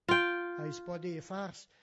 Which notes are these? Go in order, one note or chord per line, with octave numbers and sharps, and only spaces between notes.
F4 G5